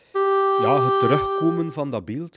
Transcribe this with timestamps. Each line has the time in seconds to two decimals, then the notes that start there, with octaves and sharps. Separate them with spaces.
0.15 G4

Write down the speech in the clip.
Ja, het terugkomen van dat beeld.